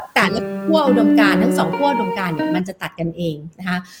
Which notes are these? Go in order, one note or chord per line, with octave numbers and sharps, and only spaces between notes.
G3
D4
F#3
A#4
D#4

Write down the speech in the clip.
แต่ละขั้วอุดมการณ์ทั้งสองขั้วอุดมการณ์เนี่ยมันจะตัดกันเองนะคะ